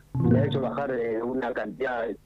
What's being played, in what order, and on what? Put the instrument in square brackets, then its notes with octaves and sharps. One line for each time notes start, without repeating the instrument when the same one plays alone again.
[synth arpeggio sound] C3
E3
A2
A#3
C#3